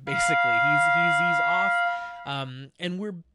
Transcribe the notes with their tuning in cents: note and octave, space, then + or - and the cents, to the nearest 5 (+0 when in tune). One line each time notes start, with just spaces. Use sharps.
F5 +0 B5 -30